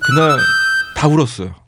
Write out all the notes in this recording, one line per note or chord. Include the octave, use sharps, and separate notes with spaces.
F#6
E6
D#6
E6
G6